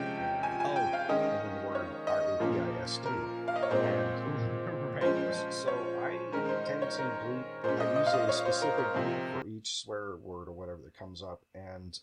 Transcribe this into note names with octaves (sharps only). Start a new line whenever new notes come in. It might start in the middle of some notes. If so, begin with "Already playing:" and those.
Already playing: C3 F3 G#3 C#4 G5
G#5
G#5
G5
F5
D#3 G#3 C#4 D#5
C#5
D#5
A#2 F3 A#3 C#4
A#4
F5
D#5
C#5
A#2 G#3 C4 C5
F3 G#3 C#4 C5
C#5
D#3 G#3 C#4 A#4
C5
C5
C#5
A#4
A#2 G#3 C#4 C5
D#5
D#5
F5
D#5
C#5
C5
A#4
A#4
C3 F3 C4